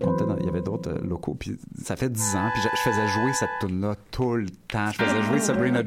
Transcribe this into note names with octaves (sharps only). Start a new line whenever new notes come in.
E3 F#3 C4 B4 C5
B4 G#5 A5
G#3 A#3 D4 F4 G4 A#4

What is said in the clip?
qu'on était dans, il y avait d'autres euh, locaux. Puis ça fait dix ans. Puis je, je faisais jouer cette tune là tout le temps. Je faisais jouer Oh, Sabrina ouais.